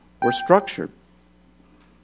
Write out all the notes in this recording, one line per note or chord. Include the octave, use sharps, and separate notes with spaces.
G5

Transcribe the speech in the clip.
were structured.